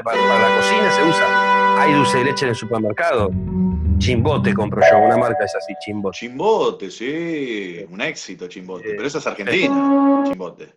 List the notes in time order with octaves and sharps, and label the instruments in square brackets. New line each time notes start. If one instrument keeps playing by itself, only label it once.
[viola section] G3 B4
[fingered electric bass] F#2
F#1
F#3
D#2
G2
F#2
C3
G3
[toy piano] D5 E5 F#5
[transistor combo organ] C#4